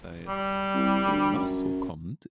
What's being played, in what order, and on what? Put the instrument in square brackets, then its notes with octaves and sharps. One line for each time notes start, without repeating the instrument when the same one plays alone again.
[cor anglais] G3
[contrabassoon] C2
D2
F#2